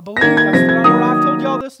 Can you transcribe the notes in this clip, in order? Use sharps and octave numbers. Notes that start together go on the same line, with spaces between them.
A#6
D#3 A#3 G#6
G#6
C3 F3 C4 A#6
G#6
D#3 F#3 A#3 D#6